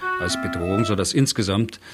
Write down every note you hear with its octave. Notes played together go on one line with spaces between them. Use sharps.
F#4
A#3 C4 F4 E5
D#5 E5 E6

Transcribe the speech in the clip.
als Bedrohung, sodass insgesamt